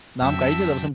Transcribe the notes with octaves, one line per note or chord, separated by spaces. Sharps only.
F2 F#3 C4 C#4 E5 G5 A5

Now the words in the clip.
നാം കഴിഞ്ഞ ദിവസം